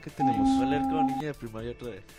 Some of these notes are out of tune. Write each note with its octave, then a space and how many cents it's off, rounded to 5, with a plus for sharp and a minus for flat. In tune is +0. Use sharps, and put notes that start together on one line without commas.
C4 +40